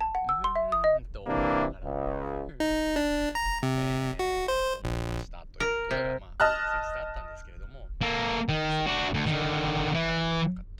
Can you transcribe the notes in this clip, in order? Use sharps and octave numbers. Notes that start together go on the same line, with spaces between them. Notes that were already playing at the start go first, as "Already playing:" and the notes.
A5
F#5
E6
C6
E5
D#6
D#5
C3 E3 A#3 D4
C#2
D#4
D4
A#5
C3
F#4
C5
A#1
A#4
C3
D#5 A5 F6 F#6
A#3 A4
D#3
D4 F#4
D2
D3 D#3
E3